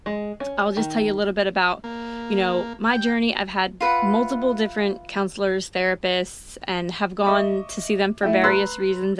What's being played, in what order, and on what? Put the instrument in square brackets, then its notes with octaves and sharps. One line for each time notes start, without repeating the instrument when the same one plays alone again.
[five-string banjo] G#3
C#4
D#3
[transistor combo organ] A#3
G5
[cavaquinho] F4 B4 E5 F#5
[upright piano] D#5 E5 C#6 D6
A3 E4 E5 G5
B4 A#5 C6 E6 F#6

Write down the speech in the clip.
I'll just tell you a little bit about, you know, my journey. I've had multiple different counselors, therapists, and have gone to see them for various reasons